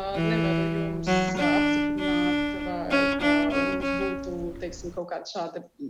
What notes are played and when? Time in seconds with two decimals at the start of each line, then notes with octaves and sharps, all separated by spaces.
0.15 E3
1.07 F#3
1.37 D4
1.99 D4
2.91 C#4
3.22 D4
3.51 C#4
3.83 C#4